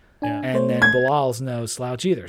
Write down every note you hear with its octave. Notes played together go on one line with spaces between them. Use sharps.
D4 G#5
A3 C5 C#5
G#6